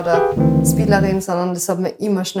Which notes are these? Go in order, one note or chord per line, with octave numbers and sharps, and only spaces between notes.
G4 G#4 B4 F5 G5
D2 D#3 E3 C4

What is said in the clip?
oder Spielerin, sondern das hat mir immer,